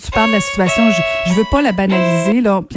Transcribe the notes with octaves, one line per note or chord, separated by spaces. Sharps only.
C#5
C#5 E5
B5
E4 C5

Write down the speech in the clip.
Tu parles de la situation. Je je veux pas la banaliser là,